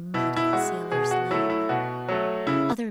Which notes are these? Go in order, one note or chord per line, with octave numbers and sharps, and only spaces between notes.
B2 E4
E4
G#3 F#4
B2 G#4
F#4
F#3 A3 E4
E4
B2 F#4
F#3 A3
C#3 E4